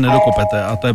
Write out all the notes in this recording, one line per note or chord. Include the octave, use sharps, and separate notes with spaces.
D#5 E5 G#5 B5